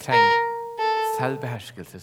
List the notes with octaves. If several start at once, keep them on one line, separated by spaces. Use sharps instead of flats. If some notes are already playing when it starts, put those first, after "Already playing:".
A#4
A4